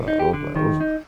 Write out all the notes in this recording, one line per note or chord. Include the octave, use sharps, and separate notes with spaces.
D#4
G4
D3
D#3
D#4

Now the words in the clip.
Claro, claro.